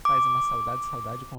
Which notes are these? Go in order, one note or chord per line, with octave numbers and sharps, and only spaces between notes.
D6